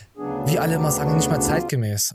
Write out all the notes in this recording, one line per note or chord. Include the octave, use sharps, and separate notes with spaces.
D2 C#3 F#3 B3 D4 G#4
A4
G4
F#4
E4
F4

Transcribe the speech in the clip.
wie alle immer sagen, nicht mehr zeitgemäß.